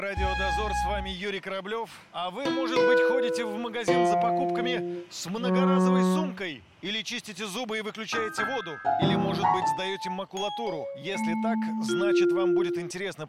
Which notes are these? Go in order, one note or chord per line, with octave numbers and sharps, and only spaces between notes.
B1 G#5
E4
B4
F3
F#3
D#6 G6
E6 G6 G#6 C7
F5 F#5 G#5
F2 A#2 E3 F3 G3
F#5 G#5 A#5 B5 C#6
A5
G#5
C#5
A3
F4